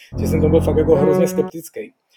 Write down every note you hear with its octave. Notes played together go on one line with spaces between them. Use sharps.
F1
F#3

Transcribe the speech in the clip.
že jsem to byl fakt jako hrozně skeptický.